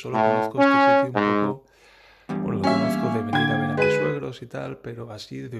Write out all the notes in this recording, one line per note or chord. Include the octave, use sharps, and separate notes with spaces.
A2
C#4
G#2
E2 G2 G3
A#3 C#4 E5
D3 G5 G#6
G#3 B4 D#7